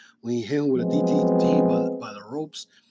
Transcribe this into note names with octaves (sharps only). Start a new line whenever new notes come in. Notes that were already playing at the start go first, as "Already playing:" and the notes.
F3 F#3 G#3 B3 C4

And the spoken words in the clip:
when he hit him with a DDT by by the ropes